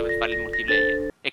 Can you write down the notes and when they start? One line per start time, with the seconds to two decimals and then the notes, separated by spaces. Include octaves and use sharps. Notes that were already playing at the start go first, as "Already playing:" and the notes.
Already playing: F4 A4 D5
0.09 A#6
0.32 A#6
0.53 A#6
0.68 D4 A4 C5 A6